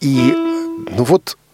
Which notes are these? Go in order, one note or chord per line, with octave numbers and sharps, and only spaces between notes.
E4